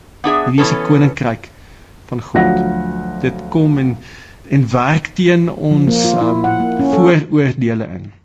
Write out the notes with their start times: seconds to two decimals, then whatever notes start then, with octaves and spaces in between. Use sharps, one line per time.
0.24 B3 D4 G#4 E5
0.58 E3 B3 C#4 A4
2.34 D2 F3 F#3 F#4 F#5 A#6
5.71 F3
5.87 A#3
6.04 F4
6.21 E4
6.44 F#5
6.60 A#3
6.79 C#4
6.93 A4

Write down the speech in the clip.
Hierdie is die koninkryk van God. Dit kom en en werk teen ons um vooroordeele in.